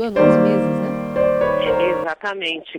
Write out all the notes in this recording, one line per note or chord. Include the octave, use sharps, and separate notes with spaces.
D#3 G3 A#3 C5 D5
C5 D5
B4 C#5
A#4 C5